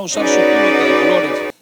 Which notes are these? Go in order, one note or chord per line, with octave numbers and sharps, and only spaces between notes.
C#4 D#4 F#4 G#4 B4 D5